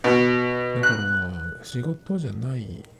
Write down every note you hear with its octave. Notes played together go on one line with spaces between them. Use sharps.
B2
F#6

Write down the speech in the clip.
だから、仕事じゃない